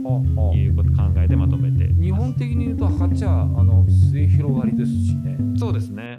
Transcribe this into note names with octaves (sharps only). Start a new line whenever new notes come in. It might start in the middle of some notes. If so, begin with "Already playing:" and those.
Already playing: C4
C3
E2
E2
C3
E2
C3
E2
E2
C3 C#4
C3
C3
F2
F2
C#3
C#3
C#3
F2
C#4
F2 C4
F2 C#4
D4
F2 C#4
C#3 C4
F2
C#3
F#2
F#2
F#2
C#3
F#2
C#3
C#3 B3
A#3
C#3 A3
A#3
C#3
F#2
C#3
C#3
G#2 B3
G#2
G#2